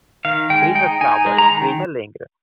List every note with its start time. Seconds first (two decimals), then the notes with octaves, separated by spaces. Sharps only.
0.25 D#3 F5
0.50 G#3 G5
0.75 D#4 G5
1.01 D#4 G#5
1.26 G#3
1.38 A#5
1.51 D#3